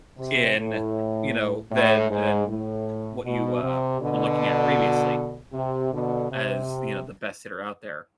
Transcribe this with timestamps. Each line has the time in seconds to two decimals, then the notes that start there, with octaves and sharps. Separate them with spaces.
0.17 C3
0.56 A2
1.71 A2
2.09 G#2
2.47 A2
3.24 B2
3.62 C3
4.00 B2 D3
5.53 C3
5.92 B2 D3
6.30 C3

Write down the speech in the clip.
in you know than than what you uh, were looking at previously as you know the best hitter out there.